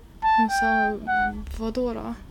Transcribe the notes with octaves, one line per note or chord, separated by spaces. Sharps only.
A5
G5
F#5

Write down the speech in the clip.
hon sa, vad då då?